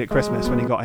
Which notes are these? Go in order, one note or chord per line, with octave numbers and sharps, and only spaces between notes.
G#3
F#3
B3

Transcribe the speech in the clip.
at Christmas when he got